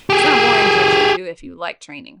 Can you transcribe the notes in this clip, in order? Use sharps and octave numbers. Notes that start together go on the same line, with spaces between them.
G4 G#4